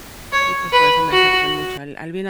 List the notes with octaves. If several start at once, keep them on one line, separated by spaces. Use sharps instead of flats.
C#5
B4
F#4